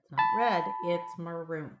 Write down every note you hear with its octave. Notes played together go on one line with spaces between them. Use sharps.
A5 B5